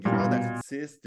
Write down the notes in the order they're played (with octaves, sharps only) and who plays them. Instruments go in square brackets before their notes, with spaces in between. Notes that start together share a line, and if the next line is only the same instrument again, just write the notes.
[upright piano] A#2 [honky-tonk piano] G3
[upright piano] G2
A#2
[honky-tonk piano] B2